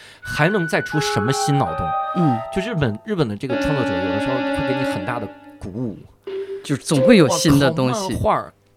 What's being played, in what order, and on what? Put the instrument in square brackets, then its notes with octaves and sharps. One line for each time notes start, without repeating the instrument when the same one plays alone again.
[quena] F#6
[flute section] G#4 C#6 E6 [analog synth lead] G#5
[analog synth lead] G5
[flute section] C#5 D5 A5 [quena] D#6
[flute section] D5 D#5
E5 A5 A#5
[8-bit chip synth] C#4 D4
[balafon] G4
C5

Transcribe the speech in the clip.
还能再出什么新脑洞？嗯，就日本日本的这个创作者，有的时候会给你很大的鼓舞，就总会有新的东西漫。画儿